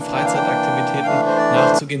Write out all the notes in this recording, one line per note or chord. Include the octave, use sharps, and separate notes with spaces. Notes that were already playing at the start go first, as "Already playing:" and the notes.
Already playing: E3 A#3 D4
G5
F5
G5
E3 A3 D4 F5
C5
D5
C5